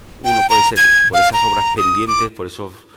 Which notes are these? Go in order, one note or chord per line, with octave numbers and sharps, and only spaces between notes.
G5
A#5
G#6
F5
A#5
D#6
D6